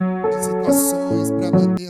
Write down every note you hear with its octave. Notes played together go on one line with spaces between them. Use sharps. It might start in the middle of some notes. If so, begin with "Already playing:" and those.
Already playing: F#3
A4
C#4
A2
F#3